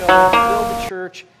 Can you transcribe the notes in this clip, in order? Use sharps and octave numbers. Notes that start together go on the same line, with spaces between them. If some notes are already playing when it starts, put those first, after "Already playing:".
F#3
A#3